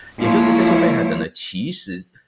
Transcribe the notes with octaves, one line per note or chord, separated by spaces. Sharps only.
F3 G#3 A#3 E4 C#5